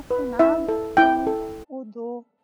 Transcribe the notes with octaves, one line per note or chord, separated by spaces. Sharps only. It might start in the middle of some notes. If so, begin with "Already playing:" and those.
B4
E4 E5
A4
E4 G5
A4